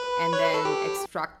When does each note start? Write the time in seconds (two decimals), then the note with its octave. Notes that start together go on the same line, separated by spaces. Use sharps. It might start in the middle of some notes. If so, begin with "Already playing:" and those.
Already playing: B4
0.33 C#5
0.44 B4
0.54 A4
0.65 G4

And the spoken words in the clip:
and then extract